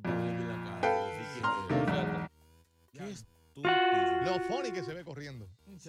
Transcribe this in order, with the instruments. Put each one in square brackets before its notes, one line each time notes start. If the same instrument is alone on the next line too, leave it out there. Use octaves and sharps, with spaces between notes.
[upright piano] F2 A#2
A4 B4 F5 G5
A#5 C6 F6
C3 D#3 A3 A#3 D4
B1 E2 G#2
[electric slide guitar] F4 F#4 F#5